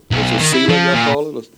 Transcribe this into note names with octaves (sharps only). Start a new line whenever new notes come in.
B1
D#3
E4
F3
A#2